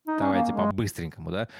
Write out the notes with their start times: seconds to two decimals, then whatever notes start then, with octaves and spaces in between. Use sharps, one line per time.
0.07 D#4
0.20 C#4
0.33 A#3
0.47 G#3